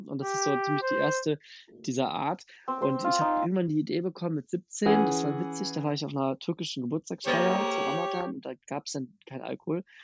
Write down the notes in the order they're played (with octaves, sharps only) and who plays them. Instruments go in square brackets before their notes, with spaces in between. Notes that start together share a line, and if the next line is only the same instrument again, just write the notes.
[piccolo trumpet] G4
C5
[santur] C4
C5
F4
D#4
[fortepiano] E3 C#4 G#4 F#5 G#5
[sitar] G#2 A3 D#5 [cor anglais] G4 [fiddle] C#5